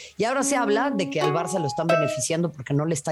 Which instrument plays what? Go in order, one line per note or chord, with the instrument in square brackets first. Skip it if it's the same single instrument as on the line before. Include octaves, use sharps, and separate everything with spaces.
[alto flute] C#4
[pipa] F#4 G#4 [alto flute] G#5
[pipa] D#4 E5 [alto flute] D#5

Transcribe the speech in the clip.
Y ahora se habla de que al Barça lo están beneficiando porque no le está